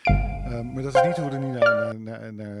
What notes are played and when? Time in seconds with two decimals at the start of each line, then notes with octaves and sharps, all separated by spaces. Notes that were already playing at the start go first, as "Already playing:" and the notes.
0.05 G1 F5 D7
0.95 C5 F5 G5
1.62 D5 F6